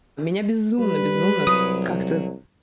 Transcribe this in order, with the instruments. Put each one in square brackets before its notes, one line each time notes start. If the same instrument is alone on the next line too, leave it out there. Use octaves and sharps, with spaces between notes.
[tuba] G3 [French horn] B4
[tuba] C2 [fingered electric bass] F#3 [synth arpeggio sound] D#6